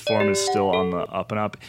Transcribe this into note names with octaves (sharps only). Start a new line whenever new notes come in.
D5
G4
F#5
A4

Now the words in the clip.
form is still on the up and up.